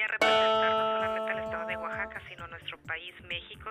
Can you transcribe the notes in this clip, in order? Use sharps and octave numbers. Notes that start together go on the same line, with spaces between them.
A3 F#5